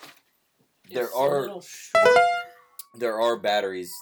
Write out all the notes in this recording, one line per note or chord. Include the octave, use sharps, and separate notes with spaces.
E5
B4
F5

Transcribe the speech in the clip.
There it's are- a little short. There are batteries.